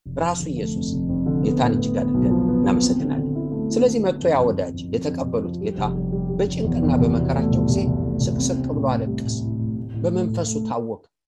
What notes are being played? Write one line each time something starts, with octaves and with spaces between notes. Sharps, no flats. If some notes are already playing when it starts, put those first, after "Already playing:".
F1
F1
D3
A3
F2
F1
F2
D3
B3
A2
B3
B3
B1
F3
B3
F3
C4
D3
D3
E4
A3
E4
D3
E4
F2
F2
F2
F2
F2
F2
C3
F3
G3
F1
G3
G3
G3
F1
E2
E2
C2
B2
A3
C2
C2
C2
A3
C2
C4
C4
A2
A2
G3
A2
A2
A2
A2
A2
A3
A2
A3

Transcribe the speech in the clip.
ራሱ ኢየሱስ። ጌታን እጅግ አድርገን እናመሰግናለን ስለዚህ መጥቶ ያ ወዳጅ የተቀበሉት ጌታ በጭንቅና በመከራቸው ጊዜ ስቅስቅ ብሎ አለቀሰ። በመንፈሱ ታወቀ